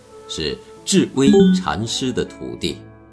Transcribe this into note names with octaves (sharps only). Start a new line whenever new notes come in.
G#3
G4
F#3